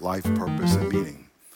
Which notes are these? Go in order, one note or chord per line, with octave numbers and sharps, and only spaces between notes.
G2 A3
D#3
F3
G2 G3
G3
D#3 G3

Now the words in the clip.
life, purpose, and meaning.